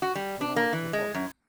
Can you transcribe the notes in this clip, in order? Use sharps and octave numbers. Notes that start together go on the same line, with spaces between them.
F#4
G3
D4
A#3
E3
G#3
F#2